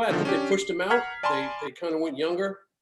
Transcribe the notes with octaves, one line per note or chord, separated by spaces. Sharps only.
B2 D3 D#3 F3
C#4 D4 G4
C7
F#5 A#5 F6 G#6 B6
D5 G#5 A5 B5 C6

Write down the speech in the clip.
I think they pushed him out. They they kind of went younger.